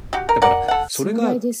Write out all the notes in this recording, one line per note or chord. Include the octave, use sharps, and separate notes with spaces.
F#4 G4
A#4
A#4 D5 F#5
A4 F#5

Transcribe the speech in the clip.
だからそれがね。